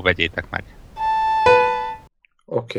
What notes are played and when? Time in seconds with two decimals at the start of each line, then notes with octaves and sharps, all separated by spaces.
0.99 A5
1.46 B4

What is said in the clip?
vegyétek meg. Oké.